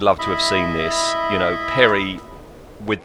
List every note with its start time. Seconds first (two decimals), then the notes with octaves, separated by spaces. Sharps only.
0.19 E4 D#5 E5 B5